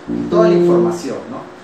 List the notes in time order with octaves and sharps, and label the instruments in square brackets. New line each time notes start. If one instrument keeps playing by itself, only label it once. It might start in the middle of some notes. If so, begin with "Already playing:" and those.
[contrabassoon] A#1
F3